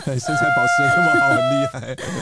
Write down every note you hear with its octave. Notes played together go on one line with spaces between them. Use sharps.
F5
E5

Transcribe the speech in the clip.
身材保持的那么好，很厉害。